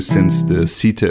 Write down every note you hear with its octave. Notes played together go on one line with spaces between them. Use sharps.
C2 E3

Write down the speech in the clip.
since the CETA